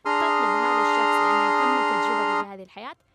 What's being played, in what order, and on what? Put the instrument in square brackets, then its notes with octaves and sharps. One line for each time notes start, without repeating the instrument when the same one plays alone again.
[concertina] D4 G#4 A#5 C6 D#6 F6